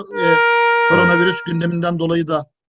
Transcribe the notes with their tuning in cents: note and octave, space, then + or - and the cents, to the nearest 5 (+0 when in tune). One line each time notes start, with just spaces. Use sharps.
A#4 +10